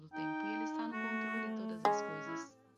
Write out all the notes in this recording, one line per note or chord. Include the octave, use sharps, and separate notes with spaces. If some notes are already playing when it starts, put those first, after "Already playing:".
D#4 G5
A3 F#4
G#3 C#4
E4